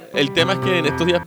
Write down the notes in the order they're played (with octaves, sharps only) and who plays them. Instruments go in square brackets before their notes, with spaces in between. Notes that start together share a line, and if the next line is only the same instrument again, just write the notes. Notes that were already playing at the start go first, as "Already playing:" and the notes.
[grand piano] G3
C3
C3
F2